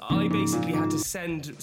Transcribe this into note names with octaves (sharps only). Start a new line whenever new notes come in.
G#2 C#3 F3 A#3 C#4
G#2
A#2
G#2